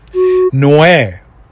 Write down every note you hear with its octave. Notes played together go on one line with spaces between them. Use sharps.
F#4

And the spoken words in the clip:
não é